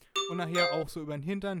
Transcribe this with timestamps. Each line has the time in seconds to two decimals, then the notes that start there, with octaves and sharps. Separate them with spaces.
0.16 G4 D6
0.55 C5 F5 D#6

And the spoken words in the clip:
und nachher auch so über den Hintern.